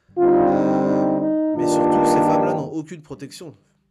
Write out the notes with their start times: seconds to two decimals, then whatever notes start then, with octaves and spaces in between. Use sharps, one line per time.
0.18 D3 G3 C4 D#4 F4
0.53 D#4
0.87 D#4
1.22 D#4
1.56 G2 D#3 A#3 D4 F4
2.26 G4